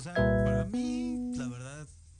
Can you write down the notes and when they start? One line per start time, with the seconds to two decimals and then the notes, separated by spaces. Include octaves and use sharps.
0.15 C2 A#2 G3 B4 E5 G#6
0.74 B3